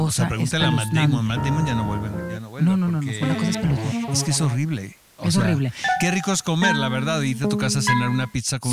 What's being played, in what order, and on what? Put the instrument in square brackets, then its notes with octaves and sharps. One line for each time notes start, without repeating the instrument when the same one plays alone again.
[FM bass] A2 [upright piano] A5 G#6
[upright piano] E1 [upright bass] C#3 E3 [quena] A#5
[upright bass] E3 E4
[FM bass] F3 [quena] C5
[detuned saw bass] C4
A3
C#2
A2
A#3
C#3
C#3
[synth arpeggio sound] F#5 A6 [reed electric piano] G5
[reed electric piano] A3 [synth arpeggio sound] A#5 G6
[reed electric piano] G#3
[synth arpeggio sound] B5 G#6 C7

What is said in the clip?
O sea, pregúntale a Matt. Damon. Matt Damon ya no vuelve. Ya no, vuelve No, no, no, no, fue una cosa espeluznante. Es que es horrible. O Es sea, horrible. Qué rico es comer, la verdad, irte a tu casa a cenar una pizza con